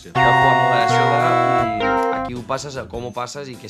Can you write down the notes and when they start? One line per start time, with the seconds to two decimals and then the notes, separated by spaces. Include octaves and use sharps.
0.15 C3 F#4 F5 A#5
0.89 B2 A#4
1.22 E4
1.80 C4 A#4